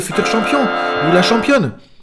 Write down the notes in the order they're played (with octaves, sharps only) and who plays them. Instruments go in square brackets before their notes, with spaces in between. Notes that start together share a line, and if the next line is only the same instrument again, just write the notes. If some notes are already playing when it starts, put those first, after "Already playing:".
[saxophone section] F2 D3 D#5 F5